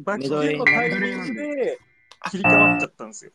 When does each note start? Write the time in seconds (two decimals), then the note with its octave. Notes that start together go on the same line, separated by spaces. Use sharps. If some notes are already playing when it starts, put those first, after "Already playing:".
0.67 B6 C7 D7
2.44 A#1 E7